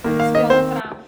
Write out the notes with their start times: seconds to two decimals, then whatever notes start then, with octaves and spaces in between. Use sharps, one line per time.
0.04 D#3 A#3
0.20 F5
0.35 D#5
0.50 D#3 C4 C5